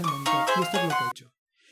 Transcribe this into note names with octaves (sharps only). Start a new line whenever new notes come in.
C#6 D6
D#4 F5 C#6
G#4 C5 E5
F5
G#4 C#5
F#5 C6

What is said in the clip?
el monitor. Y esto es lo que he hecho.